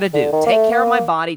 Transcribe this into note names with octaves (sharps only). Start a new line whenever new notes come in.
D3
D#3
A#3
A3
A#3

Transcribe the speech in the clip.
to do. Take care of my body